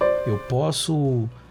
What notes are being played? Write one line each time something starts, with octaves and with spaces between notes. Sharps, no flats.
C5 D5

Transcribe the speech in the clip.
eu posso